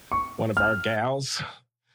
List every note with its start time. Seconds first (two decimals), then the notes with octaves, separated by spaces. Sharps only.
0.12 C#6
0.57 F6